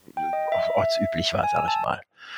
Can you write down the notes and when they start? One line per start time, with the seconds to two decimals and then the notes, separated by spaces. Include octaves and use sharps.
0.17 G5
0.33 D#5
0.52 E5
0.78 E5
1.43 G#5
1.56 E6
1.68 A5